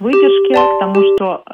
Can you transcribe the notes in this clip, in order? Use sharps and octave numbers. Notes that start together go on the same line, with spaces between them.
G4
D5 A5 C6
G4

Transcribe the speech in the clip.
выдержке, к тому, что